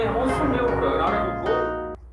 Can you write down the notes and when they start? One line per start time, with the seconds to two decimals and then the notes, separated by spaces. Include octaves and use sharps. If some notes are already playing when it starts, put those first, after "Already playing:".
Already playing: C#3 A#4 C#5
0.29 C#3 F#3 G#4 C5
0.68 F#4 A#4
1.07 A#2 F3 G#3 F4 G#4
1.46 D#4 F#4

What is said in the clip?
irmão sumiu, na hora do gol